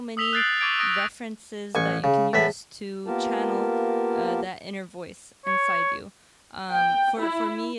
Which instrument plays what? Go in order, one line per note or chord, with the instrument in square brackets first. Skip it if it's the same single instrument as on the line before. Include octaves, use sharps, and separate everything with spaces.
[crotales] D#6 E6 B6 F7 G7
F#6 G6 A6 C7 D7
C#6 D6 G#6 D7
D6 D#6 A#6 D7 F7
[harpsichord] A1 G#5 C#6
C#3
E2 A2 B4 E5 B5
[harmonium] A#3 B3 F4 G4 A#4 A5
[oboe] C#5
[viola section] G5
E4